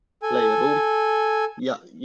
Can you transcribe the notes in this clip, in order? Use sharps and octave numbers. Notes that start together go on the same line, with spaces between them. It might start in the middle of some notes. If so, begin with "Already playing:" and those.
A4 G#5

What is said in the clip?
Playroom, ja